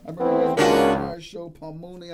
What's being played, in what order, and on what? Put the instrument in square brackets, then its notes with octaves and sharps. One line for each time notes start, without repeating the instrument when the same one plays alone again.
[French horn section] E2 C4 [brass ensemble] A3 E4 [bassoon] B3
[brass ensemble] C#2 [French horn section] G#2 C#3 F4 [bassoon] A#3 [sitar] C#4 D4 F#4